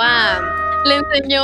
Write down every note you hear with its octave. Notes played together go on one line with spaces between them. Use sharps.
D#4
F#4
E5
D#5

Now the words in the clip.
a, le enseñó